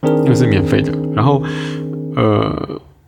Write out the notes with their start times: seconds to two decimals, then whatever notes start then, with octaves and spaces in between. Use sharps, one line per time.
0.03 D#3 C4 D4 G#4 A#4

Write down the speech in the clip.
因为是免费的，然后。呃，